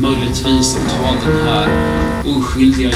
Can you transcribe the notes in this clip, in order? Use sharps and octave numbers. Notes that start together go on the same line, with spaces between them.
C3
C3
D#2
D#3
F#1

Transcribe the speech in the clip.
möjligtvis att ta den här oskyldiga